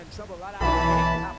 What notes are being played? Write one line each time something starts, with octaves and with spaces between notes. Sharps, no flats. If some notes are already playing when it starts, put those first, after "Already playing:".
B1 E3 A5 B5